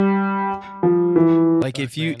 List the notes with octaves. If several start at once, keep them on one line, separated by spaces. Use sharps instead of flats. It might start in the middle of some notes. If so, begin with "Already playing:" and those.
Already playing: G3
F3
E3